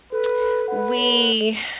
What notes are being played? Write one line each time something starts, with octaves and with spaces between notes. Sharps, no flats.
A4 B4
A4
B4 F#5
C#5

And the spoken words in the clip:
We